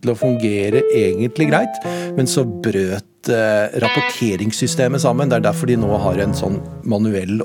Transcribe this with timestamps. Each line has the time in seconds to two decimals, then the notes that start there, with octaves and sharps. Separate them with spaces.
0.22 D#5
0.72 A4
1.43 A3
1.59 G5
1.84 F3
3.84 B3
4.58 E3
5.73 E2 C#3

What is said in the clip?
til å fungere egentlig greit. Men så brøt eh, rapporteringssystemet sammen. Det er derfor de nå har en sånn manuell